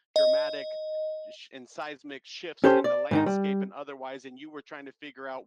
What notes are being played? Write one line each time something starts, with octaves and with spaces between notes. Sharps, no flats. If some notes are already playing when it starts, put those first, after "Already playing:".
D#5
C#4 G4 A4 C5
D5
G#2 D#3 D#4
G3